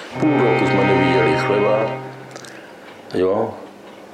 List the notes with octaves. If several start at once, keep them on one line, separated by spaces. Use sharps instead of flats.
C3 D#4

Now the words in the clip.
Půl roku jsme neviděli chleba, jo.